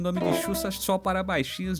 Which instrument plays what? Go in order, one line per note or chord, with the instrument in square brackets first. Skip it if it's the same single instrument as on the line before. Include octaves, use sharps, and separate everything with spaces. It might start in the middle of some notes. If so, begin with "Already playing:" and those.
[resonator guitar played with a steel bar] E4
[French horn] F2 [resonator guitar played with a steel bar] D#4
[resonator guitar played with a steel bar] E4
E4
E4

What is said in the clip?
nome de Xuxa só para baixinhos,